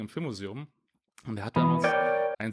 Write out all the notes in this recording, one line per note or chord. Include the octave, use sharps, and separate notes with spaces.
E3 B3
A#4 C#5 D5 G5